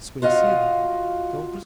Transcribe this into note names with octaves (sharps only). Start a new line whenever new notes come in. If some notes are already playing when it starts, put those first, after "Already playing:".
F4 F#4 D#5 F5